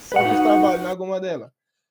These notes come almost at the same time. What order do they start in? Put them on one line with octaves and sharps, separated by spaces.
B4 F#5 F#4 D#4